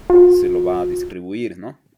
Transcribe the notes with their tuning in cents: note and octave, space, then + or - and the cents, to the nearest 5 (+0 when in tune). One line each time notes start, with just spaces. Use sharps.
F4 +45